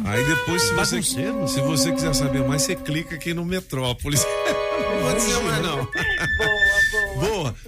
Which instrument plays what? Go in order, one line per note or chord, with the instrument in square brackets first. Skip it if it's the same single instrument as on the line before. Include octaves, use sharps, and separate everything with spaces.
[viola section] B4
A#4
[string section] C4 C#5
[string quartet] G#4 B4 C#6 [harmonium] D5 D#5
[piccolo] A6